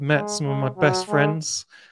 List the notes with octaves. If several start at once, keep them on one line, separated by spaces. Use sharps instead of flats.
G#3
G#3
F#3
G#3